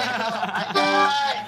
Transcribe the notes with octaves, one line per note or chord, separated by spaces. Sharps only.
G3 D4 G4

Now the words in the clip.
Anjay.